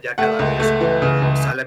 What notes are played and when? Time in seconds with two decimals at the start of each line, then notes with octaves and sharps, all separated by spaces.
0.18 A3 F#5
0.39 C#2
0.60 A3
0.81 E3
1.02 C#3
1.22 C#2